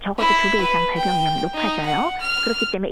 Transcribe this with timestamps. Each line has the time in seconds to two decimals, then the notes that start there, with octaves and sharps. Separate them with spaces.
0.18 E4
0.61 B4
0.97 G5
1.54 D#4
1.86 F#5
2.21 F6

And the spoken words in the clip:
적어도 두배 이상 발병 위험 높아져요. 그렇기 때문에